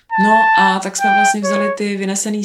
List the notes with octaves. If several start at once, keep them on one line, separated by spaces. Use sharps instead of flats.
A5
G5
C#5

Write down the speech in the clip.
No a tak jsme vlastně vzali ty vynesené